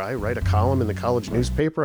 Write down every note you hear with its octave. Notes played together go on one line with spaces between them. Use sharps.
F#2
F#2
B1